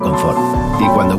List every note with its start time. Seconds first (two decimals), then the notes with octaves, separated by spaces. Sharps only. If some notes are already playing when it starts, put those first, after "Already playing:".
Already playing: B2 F#3 A3 B5 D6
0.12 A5 C6
0.36 B2 A5 C6
0.73 C6
0.82 F#3 A3 G5 B5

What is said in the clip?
confort. Y cuando